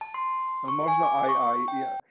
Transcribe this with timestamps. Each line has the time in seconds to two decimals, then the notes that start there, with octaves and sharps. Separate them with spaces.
0.01 A5
0.14 C6
0.68 C#6
0.88 G#5
1.03 D6
1.29 C#6
1.68 G5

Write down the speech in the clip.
no možno aj, aj. Ja,